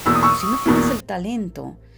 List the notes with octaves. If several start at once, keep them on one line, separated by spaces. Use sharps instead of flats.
E2 B2 A#3 E6
D#6
C#6 E6
E2 B2 A#3